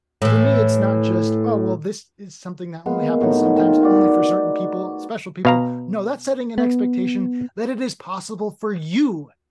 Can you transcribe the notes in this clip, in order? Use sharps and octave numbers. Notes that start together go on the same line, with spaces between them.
A2 E3
G#3 A#3 B3
A2 F#3 D#4
D#3 F4
D#4 F#4 D5
B2 F5 A#5
B3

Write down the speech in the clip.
for me, it's not just, oh, well, this is something that only happens sometimes, only for certain people, special people. No, that's setting an expectation that it is possible for you